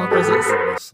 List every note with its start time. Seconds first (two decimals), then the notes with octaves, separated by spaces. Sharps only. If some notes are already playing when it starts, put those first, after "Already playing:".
Already playing: B3
0.11 G4 A4
0.31 A4 B4
0.49 A#4 C5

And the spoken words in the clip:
Valar precis. Morgulis,